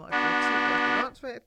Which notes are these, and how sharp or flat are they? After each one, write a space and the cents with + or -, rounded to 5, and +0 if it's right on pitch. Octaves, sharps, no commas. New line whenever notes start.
B3 -25 D4 +0 F#4 +0